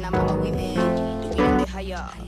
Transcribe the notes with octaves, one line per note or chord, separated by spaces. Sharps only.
G#2 D#3 F#3 B3
F3 A3 C4
D3 F#3 B3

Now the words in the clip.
Now mama, we made it. The vision they higher.